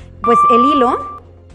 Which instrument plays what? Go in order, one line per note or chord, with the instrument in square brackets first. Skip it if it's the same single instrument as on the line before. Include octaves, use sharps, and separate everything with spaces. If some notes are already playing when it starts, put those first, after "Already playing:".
[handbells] D6